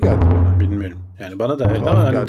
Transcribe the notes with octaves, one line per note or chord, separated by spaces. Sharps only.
G2
F#2
F2
F#2
G#2
A2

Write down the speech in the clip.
geldi bana. Bilmiyorum. Yani bana da Tuhaf ama hani